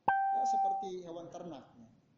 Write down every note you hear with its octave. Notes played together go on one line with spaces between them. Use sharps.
G5